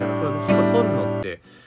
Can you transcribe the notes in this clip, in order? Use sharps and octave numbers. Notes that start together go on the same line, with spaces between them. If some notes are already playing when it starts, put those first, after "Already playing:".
Already playing: A2 G3 D4
A2 G3 D4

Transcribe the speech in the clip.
だからこれ結構取るのって